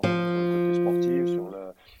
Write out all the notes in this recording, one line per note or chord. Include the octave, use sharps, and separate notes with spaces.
F3